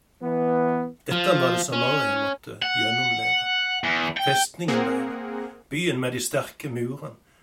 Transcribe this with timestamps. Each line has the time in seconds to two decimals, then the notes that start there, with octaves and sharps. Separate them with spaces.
0.22 E3 B3
1.12 F3
1.73 C#4
2.62 F#5
3.84 E2
4.17 G5
4.68 A#3 C4 G#4 A#4 F#5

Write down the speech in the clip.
Dette var det Samaria måtte gjennomleve. Festningen deres, byen med de sterke murene,